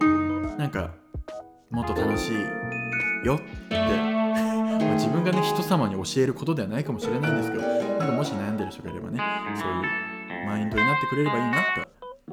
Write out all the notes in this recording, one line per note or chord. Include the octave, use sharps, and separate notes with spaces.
D#4
F4 G#4
D#3 F3 C4 A4 A#4 A6
D#6 D7
A#3 A6
D#7
F#6 C#7 D#7
A3 D5 E5
D#3 G#4 C5
G#3 G#4
A#3 B3 A4
A#2 D#3 E4 A4 F#6 D7
B3 C#4 E4 G4 A#4 D5
G3 G#3
C#4 F#4 C#5 E6
F2 A2 C#4
G#3
G#2
E3
A4
F2
C5
G#3
F#4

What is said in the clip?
なんかもっと楽しいよってまあ自分がね人様に教えることではないかもしれないんですけどなんかもし悩んでる人がいればねそういうマインドになってくれればいいなと